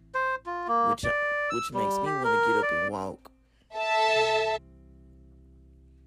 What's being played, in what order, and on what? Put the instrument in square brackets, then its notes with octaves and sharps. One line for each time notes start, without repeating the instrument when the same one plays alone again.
[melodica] C5
F4
A#3
D5
E6
G3
G4
A#4
D5
[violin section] A4 E5 A5